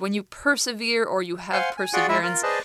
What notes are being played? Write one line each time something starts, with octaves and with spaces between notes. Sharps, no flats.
C5 F5 F#5 G#5 C6
G#5
F4 F#4 G#4 D5 F#5 G5
G#3 E4 E5
F4 A#4
G#4 B4 C5 D5 D#5 A5